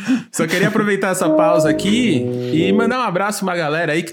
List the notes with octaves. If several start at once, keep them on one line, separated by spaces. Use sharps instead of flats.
D#4
G#1
B2
G2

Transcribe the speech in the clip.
Só queria aproveitar essa pausa aqui e mandar um abraço pra uma galera aí que